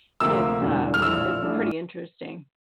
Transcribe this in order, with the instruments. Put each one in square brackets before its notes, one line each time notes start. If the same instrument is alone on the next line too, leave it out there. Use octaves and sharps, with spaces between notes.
[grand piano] D2 C3 F3 A#3 [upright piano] E6
[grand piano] E1 E2 D3 G3
[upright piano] F6
[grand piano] A#1 A2 F3 [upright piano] E6
[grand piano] A1 A2 G3 D4